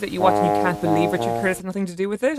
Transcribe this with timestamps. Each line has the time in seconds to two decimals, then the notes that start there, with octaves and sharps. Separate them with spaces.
0.20 G#2
0.84 G#2
1.17 A#2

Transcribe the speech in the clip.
that you watch and you can't believe Richard Curtis had nothing to do with it.